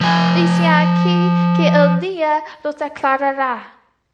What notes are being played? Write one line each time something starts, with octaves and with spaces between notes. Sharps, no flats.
F3 G#5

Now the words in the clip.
Dice aquí que el día los aclarará.